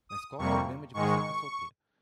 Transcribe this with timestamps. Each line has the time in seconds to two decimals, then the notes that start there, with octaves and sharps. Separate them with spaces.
0.09 D#6
0.39 F2 C3 G3 A#3 C#6
0.94 G#2 D#3 G#3 C#6